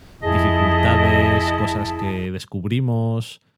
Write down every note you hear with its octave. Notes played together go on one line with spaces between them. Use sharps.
F2 E4 G#4 D#5 A5